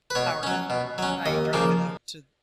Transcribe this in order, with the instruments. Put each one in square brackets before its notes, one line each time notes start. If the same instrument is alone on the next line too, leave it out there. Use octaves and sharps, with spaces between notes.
[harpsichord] B4
B2 C#5
F#3 C#4
B2
F#3 C#4
D#2 D#5
C#3 F3 A#3